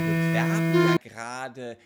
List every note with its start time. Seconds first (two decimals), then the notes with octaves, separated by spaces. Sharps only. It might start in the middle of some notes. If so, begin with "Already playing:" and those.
Already playing: E3
0.72 F4